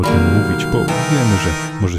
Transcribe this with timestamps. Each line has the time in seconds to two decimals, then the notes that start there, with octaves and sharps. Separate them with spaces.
0.04 B1 D#3 F#3 G3 A#3 G#4 F5 B5
0.88 E3 A3 D#4 A#4 G5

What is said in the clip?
o tym mówić, bo wiemy, że może